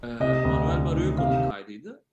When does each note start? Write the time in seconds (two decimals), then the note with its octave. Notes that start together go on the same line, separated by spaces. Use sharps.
0.20 C3 D#5
0.44 D2
0.69 D2
0.95 D#3
1.18 C3 F5